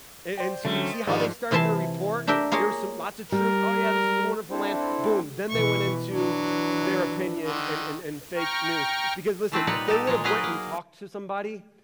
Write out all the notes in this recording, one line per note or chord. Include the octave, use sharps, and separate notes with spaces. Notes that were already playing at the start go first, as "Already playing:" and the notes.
C5 D5 G5
D3 F#3 A3 C#4
D#5
G#2 D3 D#3 F3 G3 G#3
C3 E3 F4 E5 A5 C6
D4 G4 A#4 E5 G5
A#3 F4 G#4 A#4 C#5
G3 A#4
C4 D4 E4 A4 C5
B2 E3 C#6
E3 F#3 D4
D3 D#3
G5 A#5 C#6 F6
E3 A3 C4 B4
A#2 G3 D#4 B4 C#5 F#5
D#4 G4 A4
A#2 G#3 C#5
F#3 D#4 G#4 A#4 B4 D#5
A#3